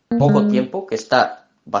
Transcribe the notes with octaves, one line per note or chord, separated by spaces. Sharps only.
A#3
C#3
G#3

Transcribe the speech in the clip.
poco tiempo, que está